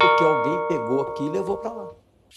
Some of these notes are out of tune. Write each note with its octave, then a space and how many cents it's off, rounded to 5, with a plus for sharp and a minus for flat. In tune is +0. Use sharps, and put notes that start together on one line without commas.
A#4 -10 D5 +30 C#6 +0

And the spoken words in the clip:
Porque alguém pegou aqui e levou para lá.